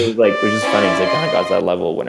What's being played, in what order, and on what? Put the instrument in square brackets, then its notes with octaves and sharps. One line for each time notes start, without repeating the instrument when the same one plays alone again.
[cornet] D5
[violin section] C#4 E4 F4
D#5 C6